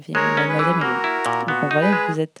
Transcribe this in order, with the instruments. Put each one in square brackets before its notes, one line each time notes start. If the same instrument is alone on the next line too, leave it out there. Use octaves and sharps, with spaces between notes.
[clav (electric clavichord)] G#3 [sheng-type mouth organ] A#4 C#5
[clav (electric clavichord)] C#4 [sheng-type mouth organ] C#5
[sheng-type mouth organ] G#4 B4
[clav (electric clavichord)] E3
[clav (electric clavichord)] A#3 [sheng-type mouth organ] F#4 A#4
[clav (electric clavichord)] E4
A#2
[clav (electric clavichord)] B3 [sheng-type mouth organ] F#4
[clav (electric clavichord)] D#4
[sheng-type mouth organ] G#4 B4
[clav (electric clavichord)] G#3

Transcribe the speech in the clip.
dit Mais mademoiselle, mais vous comprenez, vous êtes